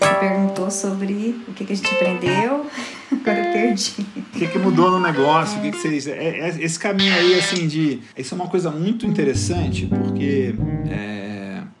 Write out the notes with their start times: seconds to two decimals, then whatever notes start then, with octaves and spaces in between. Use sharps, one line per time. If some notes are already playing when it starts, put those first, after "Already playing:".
0.02 G3 C#5 D5 E5
1.85 A4 C5
2.05 B3
2.26 C#3 D#4 F#5 A#5
3.27 F4
4.45 C5
4.64 B3
4.83 A#5
5.15 B4
5.46 G#3
5.73 F4
7.00 G3
9.04 G#3
9.35 G2 A#2
9.56 A1 F#2
9.91 G#2 G3 B3 C#4
10.58 A1 D3 D#3